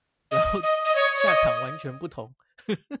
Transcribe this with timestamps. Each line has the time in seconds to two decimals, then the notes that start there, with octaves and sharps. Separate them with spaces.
0.31 D#5
0.63 D#5
0.85 D#5
0.95 C#5
1.19 C#5
1.28 D#5